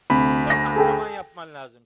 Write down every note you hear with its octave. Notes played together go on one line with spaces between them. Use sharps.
D2 C3 B5
A#6
G#4 A4 G5